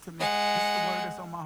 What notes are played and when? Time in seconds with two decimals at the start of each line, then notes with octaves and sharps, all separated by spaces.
0.19 G#3 F#5